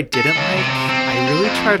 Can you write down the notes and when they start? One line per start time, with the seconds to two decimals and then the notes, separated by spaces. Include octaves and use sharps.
0.14 A4
0.36 C#2
0.57 C3
0.89 C4
1.28 C5
1.44 F2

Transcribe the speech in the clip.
didn't like, I really tried